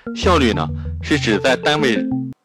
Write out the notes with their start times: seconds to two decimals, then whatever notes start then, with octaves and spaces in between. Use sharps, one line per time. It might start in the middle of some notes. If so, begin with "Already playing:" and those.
0.07 A#3
0.23 E2
0.38 A#3
0.53 D3
0.69 E2
0.85 E2
1.01 E2
1.17 C3
1.33 A4
1.48 F3
1.63 A4
1.79 A3
1.96 C4
2.12 C3